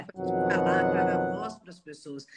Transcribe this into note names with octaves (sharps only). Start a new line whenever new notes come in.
F2 B2 D#3 F#3 F#5